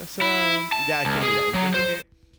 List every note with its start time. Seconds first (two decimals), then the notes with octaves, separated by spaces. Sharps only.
0.21 E4
0.72 A5
1.05 C#2
1.23 G#4
1.54 F#3
1.74 C5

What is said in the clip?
O sea, ya, es que mira, encuentro que.